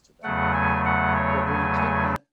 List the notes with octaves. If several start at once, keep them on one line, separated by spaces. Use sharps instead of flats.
E2 C#3 F#3 A3 F#5
G#5
F#5
C#5
G#5
G#5